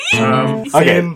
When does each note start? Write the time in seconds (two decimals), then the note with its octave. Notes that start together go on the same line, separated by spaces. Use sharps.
0.13 A#2 A3
0.33 C#3